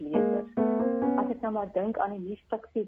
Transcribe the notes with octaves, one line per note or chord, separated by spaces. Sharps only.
G#3 A#3
A3 B3
A#3 C4
B3 C#4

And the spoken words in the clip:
lesers as ek nou maar dink aan die nuusfiksie